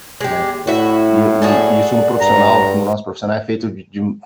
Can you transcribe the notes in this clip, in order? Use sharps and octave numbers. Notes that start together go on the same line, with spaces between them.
G#3 G4
A2 E4 F#4 E5
F#4 G#4 A4 D5
G2 A#5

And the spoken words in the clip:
é, e, e, isso no profissional, no nosso profissional é feito de,